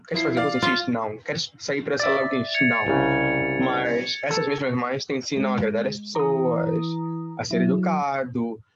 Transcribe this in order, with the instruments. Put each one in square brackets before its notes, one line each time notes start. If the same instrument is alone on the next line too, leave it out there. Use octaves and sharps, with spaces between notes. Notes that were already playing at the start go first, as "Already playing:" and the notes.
[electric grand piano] F3 E4 C7
D5 F5
[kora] F4
[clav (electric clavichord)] D5 E5 [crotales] A6
[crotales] G#6 C#7 F7
[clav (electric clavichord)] C2 C#3
A4
[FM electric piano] G#3
[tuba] E3 [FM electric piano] A#5 D#6
[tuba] F#3 [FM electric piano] E4